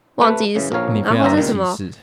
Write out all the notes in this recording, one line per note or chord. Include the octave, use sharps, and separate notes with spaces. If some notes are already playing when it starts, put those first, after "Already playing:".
C3 A3 B4
F#2 C#3 E3
A#1 F3 A#4 C#5 F5
G1 D#2 G4 C5 E5 A#5
C#2 G2 A#2 D#3